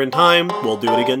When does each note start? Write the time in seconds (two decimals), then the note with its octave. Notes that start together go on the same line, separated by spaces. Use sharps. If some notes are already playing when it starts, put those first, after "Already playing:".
0.13 C4
0.49 G#3
0.87 G3 A#4 A5